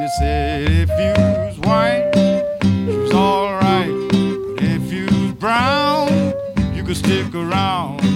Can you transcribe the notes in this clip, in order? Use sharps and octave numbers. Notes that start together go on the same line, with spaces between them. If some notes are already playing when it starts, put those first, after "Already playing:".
Already playing: F5
D#5
D5
A#4
G#4
F#4
G4
C#5